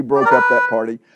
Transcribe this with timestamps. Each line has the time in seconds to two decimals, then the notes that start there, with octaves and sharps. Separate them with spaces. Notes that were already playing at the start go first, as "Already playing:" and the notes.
0.15 G4
0.20 D5
0.25 A#4
0.30 B4